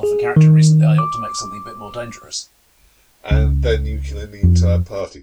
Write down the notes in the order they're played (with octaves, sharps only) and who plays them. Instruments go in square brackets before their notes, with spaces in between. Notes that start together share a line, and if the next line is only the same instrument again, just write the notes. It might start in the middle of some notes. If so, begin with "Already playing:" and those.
[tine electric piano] G#4
D#3
D6
[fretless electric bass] C#2
F2